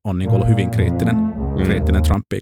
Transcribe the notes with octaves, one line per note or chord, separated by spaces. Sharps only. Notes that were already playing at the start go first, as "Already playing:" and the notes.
A#2
F2
A3
C#2
D#2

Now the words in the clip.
on niin kuin ollut hyvin kriittinen Mm. kriittinen Trumpia